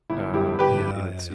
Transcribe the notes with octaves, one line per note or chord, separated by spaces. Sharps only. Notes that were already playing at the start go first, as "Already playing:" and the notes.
G1 E4
G2 E4 G4
G1 G4 B4